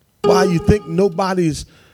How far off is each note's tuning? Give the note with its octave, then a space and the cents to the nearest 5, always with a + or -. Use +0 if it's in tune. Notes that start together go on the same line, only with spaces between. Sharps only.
G#4 -30